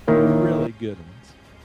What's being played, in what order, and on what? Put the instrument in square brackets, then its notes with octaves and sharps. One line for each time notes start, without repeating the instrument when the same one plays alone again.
[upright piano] A#2 A#3 E4 A#4 C#5 [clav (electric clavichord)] D#3